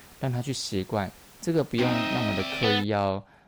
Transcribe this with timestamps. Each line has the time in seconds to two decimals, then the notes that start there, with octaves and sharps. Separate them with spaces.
1.79 B1 C3 C4 D#4
1.94 D#5 E5
2.39 D5 E5
2.64 B3 A4 B4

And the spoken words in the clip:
让他去习惯这个，不用那么的刻意要，